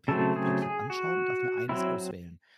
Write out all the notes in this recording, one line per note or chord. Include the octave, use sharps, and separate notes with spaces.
C#3 F#3 A3 C4 A4
G#4
G#4
F#4
F#3 C4 E4